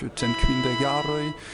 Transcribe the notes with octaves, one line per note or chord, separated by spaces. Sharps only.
E4 B5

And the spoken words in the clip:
cent quinde jaroj,